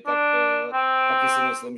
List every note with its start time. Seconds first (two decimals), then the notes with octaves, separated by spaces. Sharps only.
0.07 D4
0.73 C4